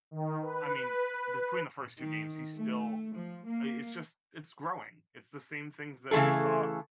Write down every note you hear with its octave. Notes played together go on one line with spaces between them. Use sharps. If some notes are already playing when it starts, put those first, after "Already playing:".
D#3
B4
D#3
A3
F3
A#3
C#3 E3 A3 G#4 A4